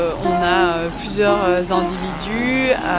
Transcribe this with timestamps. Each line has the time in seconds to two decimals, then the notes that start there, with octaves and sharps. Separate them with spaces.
0.24 F4
1.27 F4
1.73 F4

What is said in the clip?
on a plusieurs individus,